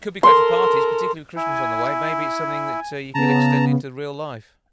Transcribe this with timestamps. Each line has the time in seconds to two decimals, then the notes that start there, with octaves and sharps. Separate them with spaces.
0.23 A4 A#4 C6
1.36 E4 G#5
3.15 C#3 B3 A5 A#5